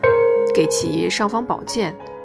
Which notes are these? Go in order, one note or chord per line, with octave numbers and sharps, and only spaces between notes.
A#4 C5 C#7